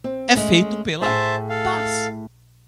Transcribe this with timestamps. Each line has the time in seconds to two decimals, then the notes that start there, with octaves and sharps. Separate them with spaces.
0.04 C4
0.35 G#3 A3 C#4
1.02 A2 A3 G#4 C5 E5 A5
1.49 A4 F5